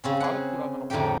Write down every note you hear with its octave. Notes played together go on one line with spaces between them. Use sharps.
C#3 C4 C#4
G#4 F#5
F2 A2 D3 D#4 G4 G5